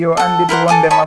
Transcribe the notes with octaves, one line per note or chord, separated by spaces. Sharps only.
A4 F#5
E4 A#4 C5 F#5
A4 G#5 D6 D#6
C#5 D#5 A5 B5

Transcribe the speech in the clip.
yo anditu wondema